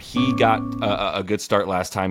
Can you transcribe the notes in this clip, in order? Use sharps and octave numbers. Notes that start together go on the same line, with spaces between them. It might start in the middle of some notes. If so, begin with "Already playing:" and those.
A2 B3 C#4 C#6 D6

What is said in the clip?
He got a, a, good start last time.